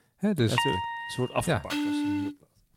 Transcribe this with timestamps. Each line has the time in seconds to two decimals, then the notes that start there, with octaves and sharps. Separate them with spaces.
0.58 A#5
1.70 D4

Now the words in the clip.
He, dus, Natuurlijk. Ze wordt afgepakt als ze niet op.